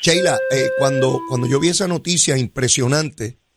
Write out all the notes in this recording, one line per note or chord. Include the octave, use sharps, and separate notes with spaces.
C5
E4